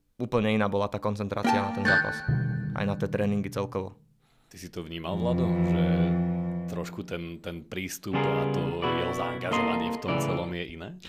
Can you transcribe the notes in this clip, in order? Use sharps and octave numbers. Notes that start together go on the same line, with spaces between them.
A#3 G5 A5
D#3 A3 F#6 G6 A6
B2 D3 D#3 G3
F2 E3
C#3 G3 B3 F4 G#4 A#4
B2 E4 F#4 B4 D5
C2 A#3 A4 D#5 C6
A2 C#3 E3 D5